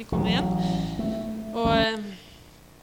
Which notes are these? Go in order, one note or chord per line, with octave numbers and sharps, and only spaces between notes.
A1 F#3
A3
A#1 A#2 C#4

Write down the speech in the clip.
de kom igjen. Og eh,